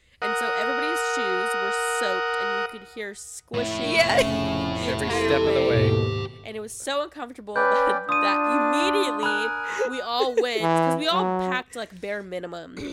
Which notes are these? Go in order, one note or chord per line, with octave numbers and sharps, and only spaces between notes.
A#4 F#5 D#6
F1 A2 E4
C#3 C#4
E4 G4 A4 C6
D#2 G#2 B2
C#4 B4 D5 G5 G6
D4 F4 D#6 D#7
A#4 G#5 B5 F#6
E3
F#3